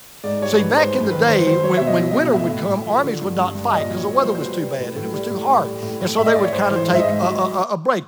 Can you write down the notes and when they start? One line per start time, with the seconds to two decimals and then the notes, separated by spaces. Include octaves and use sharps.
0.24 G#2 D5
0.42 G3 C#5
0.59 G#2 B4
0.77 G#2 C5
0.94 F#2 B4
1.11 D#3 B4
1.28 D#3 C5
1.46 F#3 C5
1.64 F#3 C#5
1.77 B2 E5
1.87 D#5
1.98 F#3
2.11 B2 D#5
2.33 A2 E5
2.51 A2
2.68 A2
2.86 F3
3.03 D3
3.22 G2
3.39 G2
3.55 G2
3.73 A#2 D#5
3.90 F#3
3.97 C#5
4.08 A#2
4.20 C5
4.25 F#3
4.35 C5
4.43 G3 B4
4.60 G3
4.78 A2
4.96 A2
5.14 G3
5.30 A2
5.48 A2
5.65 G3
5.83 A2
6.00 A2
6.18 A2 E5
6.26 D#5
6.35 A2 D5
6.43 C#5
6.53 G#2 C5
6.70 E3
6.76 C5
6.88 G#2
6.95 E5
7.00 G#2 D#5
7.22 F#3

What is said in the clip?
See, back in the day, when, when winter would come, armies would not fight because the weather was too bad and it was too hard. And so they would kind of take a, a, a break.